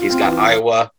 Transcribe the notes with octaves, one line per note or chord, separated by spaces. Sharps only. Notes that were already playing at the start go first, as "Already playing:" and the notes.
Already playing: F4
C4
E3
E3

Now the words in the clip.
He's got Iowa